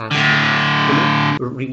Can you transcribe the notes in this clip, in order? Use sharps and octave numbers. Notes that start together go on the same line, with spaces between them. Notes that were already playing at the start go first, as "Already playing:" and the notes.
A2 D3